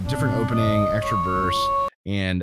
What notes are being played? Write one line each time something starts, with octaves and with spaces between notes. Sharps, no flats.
A2 C3 D4
G1 D#5
C#5
F4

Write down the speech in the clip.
different opening extra verse and